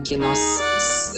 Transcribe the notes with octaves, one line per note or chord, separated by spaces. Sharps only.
D#4 G#4
D5 F#5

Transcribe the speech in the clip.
que nós